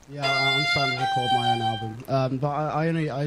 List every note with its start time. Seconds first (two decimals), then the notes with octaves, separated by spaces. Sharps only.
0.23 F5
0.99 G5